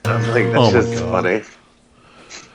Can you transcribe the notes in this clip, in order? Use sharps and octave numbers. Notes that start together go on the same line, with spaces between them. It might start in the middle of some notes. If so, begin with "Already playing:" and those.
A#2